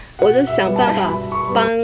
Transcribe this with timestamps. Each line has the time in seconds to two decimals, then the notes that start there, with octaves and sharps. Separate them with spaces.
0.19 B2 F#5
0.47 E5
0.62 G3 B3
0.76 A5
1.04 B2 B5
1.32 C#6
1.47 G3 B3